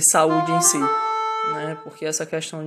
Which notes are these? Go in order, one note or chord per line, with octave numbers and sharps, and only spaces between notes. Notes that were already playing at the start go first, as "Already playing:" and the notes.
F4
F4
G4
A4